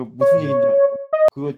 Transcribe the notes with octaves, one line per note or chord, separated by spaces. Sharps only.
C#5
D#5